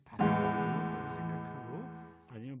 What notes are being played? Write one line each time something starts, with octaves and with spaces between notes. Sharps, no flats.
E2 A2 G#3